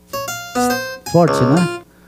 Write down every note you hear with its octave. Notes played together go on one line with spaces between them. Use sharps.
C#5
F5
B3
C5
G#5
C#2
F4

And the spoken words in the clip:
Forte, né?